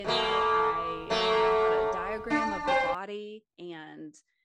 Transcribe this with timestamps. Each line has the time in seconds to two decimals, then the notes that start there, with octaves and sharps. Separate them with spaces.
0.04 B2 A3 A#3
1.10 F#3 A3 A#3
2.30 D4
2.67 C4 C5